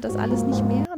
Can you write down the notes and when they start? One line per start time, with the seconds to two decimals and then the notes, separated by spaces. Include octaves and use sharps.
0.09 G#2 F#4
0.29 F3 A#3
0.52 G#2